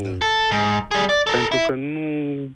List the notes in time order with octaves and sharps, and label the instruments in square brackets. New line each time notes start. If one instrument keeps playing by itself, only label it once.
[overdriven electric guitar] A4
G#2
G3 G#4
D5
A4 A#4
E4